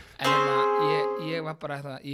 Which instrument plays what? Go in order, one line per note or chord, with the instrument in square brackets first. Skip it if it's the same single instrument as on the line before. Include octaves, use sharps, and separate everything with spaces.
[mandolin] C4 C#4 C5 [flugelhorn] G#4